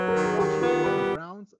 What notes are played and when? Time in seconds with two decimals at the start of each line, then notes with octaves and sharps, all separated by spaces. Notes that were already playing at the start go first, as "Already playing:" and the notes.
Already playing: F#3 B4
0.08 A#4
0.16 D#3
0.24 G#4
0.38 D#3 G4
0.61 B3 F4
0.84 G3 B4